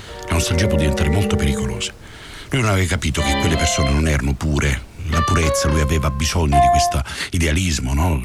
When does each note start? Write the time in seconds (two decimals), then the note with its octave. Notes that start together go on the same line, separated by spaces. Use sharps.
0.07 F#4 A#4 D5
0.51 G#3 C#5 G#5
0.98 G3 G#3 A4
3.18 C#2 D5 G5 B5
3.52 C5 E5 F5 C6
5.12 D5
5.42 C#5
5.69 C5
6.52 F4